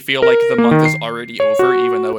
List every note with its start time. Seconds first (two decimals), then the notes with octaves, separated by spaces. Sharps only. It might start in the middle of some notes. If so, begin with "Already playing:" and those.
0.22 A#4
0.58 A#3
0.71 D#3
0.85 C7
1.40 C#5
1.59 F#4